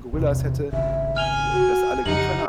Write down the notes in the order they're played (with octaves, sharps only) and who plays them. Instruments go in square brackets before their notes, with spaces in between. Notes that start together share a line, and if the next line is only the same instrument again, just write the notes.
[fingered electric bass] B1 E2 C3
[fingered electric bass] G#1 C#3 [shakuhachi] E5
[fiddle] G#5 [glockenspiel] F6 F7 G7
[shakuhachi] F#4
[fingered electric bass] F2 C#3 [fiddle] D#4 F#5 [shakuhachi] G4 [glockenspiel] F#7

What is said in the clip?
Gorillas hätte, das alle Gutscheine